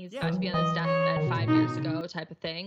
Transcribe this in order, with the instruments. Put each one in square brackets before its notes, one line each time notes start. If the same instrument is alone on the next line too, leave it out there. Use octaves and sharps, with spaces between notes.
[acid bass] E3
F#3
[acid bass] E3 [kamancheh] D#5
[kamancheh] C#5
[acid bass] D#3
B2
A2
[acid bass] B2 [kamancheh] D#4
[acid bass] C#3